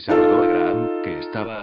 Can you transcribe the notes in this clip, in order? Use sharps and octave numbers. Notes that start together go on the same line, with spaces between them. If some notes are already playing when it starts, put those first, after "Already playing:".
D#4 F4 A4